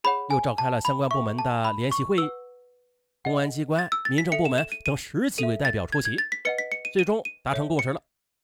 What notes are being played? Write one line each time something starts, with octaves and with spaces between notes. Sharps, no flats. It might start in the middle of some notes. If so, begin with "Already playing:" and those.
G#4 C#5 F#5 B5
G#5
A5
B5
A4 E5 C#6
A5
B5
C#6
B4 F#5 E6
A4 D#5 F#5
A6
E6
A6
B6
A4 E5 C#7
E7
E7
D#7
D#7
A4 E5 D#7
A6
G#6
G#6
A6
B6
B4 D#5 F#5 C#7
B6
C#7
D#7
D#7
D#7
A4 C#5 E5
C#7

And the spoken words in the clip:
又召开了相关部门的联席会议。公安机关、民政部门等十几位代表出席，最终达成共识了，